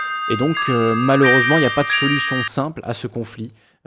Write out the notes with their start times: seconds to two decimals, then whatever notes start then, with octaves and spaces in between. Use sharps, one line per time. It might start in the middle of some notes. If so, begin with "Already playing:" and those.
Already playing: D#6 G6 C7
0.54 D6 G#6 C7 F7
1.23 G6 A#6 D7 G7
1.90 G#6 D7 F7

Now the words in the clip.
Et donc, malheureusement, il n'y a pas de solution simple à ce conflit.